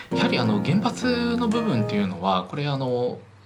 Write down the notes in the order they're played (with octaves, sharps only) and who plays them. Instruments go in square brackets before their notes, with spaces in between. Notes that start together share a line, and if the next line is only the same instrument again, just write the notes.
[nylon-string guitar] A#2 [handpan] F3 C4 A#4
[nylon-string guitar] D#2
[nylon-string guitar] F2 [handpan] A#3
[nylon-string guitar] D#3 D#5
[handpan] G#4